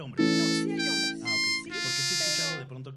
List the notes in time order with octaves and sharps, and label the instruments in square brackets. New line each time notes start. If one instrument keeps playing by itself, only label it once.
[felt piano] E3 A3 C#4 [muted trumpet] A4
[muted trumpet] G5
C6
F4